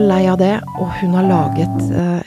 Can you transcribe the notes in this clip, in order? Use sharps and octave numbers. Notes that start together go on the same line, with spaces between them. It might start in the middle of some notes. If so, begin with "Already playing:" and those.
Already playing: E2 C#3 G3 C#4 D5 F#5
F#2 C#3 F#3 B3
B5
B2 G3 D4 F#5 A5
A2 F#3 C#4 E5 G5
A2 G3 C#4 E4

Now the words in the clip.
lei av det, og hun har laget uh,